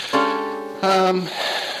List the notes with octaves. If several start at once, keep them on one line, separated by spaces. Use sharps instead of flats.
G#3 C#4 D4 G4 A4 F5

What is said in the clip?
Um,